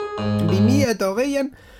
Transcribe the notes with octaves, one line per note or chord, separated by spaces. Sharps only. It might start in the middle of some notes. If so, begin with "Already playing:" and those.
Already playing: G#4
G#2
G#2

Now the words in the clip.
2000 eta hogeian,